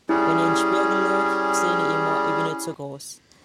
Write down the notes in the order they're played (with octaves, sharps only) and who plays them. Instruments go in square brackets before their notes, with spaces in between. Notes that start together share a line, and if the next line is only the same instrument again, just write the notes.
[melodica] G3 C#4 G#4 [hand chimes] E4